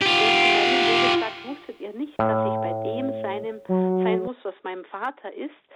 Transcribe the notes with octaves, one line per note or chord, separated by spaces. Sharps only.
F4 G4
A2
F#3